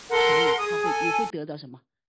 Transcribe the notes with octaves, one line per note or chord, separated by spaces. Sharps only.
A4 A#4 F#5 C6
G#4 D#6
A4 G#5